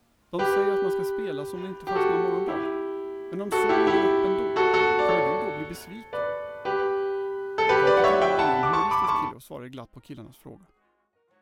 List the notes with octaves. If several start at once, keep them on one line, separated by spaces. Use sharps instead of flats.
G4 B4
G4
F#4 A4
E4 G4
F#4 A4
E4 G4
E4 G4
F#4 A4
F#4 A4
D5
A4 C#5
B4 D5
G4 B4
A4
G4 B4
B4 D5
F#5
C#5 E5
E5 G5
F#5 A5
D6
A5 C#6
B5 D6
D6
A5 C#6